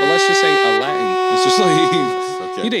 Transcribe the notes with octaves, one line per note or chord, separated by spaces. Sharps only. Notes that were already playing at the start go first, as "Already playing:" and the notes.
Already playing: G4
F#4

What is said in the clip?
but let's just say a Latin Mr. Slave. Yes, okay. He did.